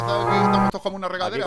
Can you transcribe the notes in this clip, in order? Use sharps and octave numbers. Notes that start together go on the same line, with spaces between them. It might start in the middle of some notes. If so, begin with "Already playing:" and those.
Already playing: A#2
B2 G3 G#4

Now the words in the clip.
está- aquí estamos todos como una Aquí regadera.